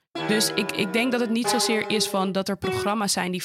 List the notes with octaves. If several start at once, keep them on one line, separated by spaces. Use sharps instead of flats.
D#2 E4
G3 G#3
F#4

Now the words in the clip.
dus ik, ik denk dat het niet zozeer is van dat er programma's zijn die